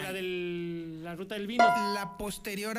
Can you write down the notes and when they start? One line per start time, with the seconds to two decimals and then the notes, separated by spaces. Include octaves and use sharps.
1.59 F5 B5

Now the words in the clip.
la de la ruta del vino. La posterior